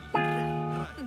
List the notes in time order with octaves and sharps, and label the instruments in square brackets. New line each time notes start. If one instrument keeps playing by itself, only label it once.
[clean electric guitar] D#2 F4 G#4